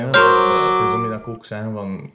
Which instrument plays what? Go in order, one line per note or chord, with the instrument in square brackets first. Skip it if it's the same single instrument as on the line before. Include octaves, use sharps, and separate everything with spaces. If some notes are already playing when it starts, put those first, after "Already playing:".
[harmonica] F#3 [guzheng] A#4 C5 A#5 [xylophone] C#5 F6 [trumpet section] D6